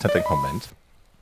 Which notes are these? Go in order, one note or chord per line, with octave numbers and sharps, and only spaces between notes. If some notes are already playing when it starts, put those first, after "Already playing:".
D5
D#5
B5